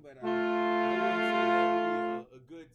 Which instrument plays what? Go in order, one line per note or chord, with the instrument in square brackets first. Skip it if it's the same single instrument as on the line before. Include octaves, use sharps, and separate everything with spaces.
[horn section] A3 F4